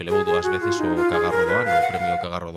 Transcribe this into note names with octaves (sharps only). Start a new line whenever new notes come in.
G#4
G#4
F#4
F4
D#4
F4
G#4
A#4
B4
F5
F#5
F#5
F5